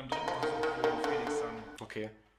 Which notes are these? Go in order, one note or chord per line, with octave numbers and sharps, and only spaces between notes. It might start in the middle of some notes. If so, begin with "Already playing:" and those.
D#4
F3
D#3
D#3
D#3
D3
D3